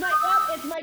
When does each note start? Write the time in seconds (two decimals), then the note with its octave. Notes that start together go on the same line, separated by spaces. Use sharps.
0.02 G6
0.11 D#6
0.19 E6